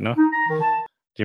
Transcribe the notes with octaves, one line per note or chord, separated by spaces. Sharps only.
D#4
A#5
D#3
A5